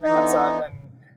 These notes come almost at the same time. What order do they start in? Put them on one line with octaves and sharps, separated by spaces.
D#4 E3 D3 B3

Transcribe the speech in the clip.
dann kannst du halt dein,